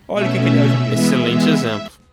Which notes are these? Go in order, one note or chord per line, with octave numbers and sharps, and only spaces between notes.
B2 A3 C#4 E5
E3 G#3 B3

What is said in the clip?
Olha o que, que ele é hoje em dia. Excelente exemplo.